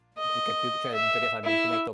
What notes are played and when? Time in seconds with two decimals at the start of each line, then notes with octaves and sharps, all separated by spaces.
0.18 D#5
0.95 E5
1.44 E4 E5